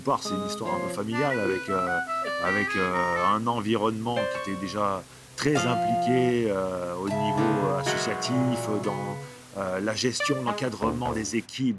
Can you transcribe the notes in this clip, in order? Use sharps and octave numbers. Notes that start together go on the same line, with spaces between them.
G#3 D#6
C2 F3 A#3 C#5 C6
D4
B4
E5
F#5
E5
D5
G4
G#4
A#5
A4
C5 D5
C#6 E7
F3 F5
C#3 E5 A5
D3 D#3 B3
D#3 E3 F#3 G#3 B3 F#4
A#2 E3
C#3 B3
D5
G#3
D2
D2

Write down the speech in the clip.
part, c'est une histoire un peu familiale avec, euh, avec euh, un environnement qui était déjà très impliqué euh, au niveau associatif, dans la gestion, l'encadrement des équipes,